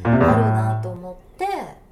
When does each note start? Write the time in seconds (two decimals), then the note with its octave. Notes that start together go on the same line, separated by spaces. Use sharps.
0.05 A#2
0.13 C3
0.21 E2
0.28 A2